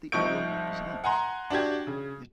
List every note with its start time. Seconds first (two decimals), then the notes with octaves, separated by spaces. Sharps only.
0.12 C2 F3 D#4 C#6 G6 D7
1.04 F#5 G#5 A#5 C6
1.50 D4 F#4 G4 G#6
1.87 C#3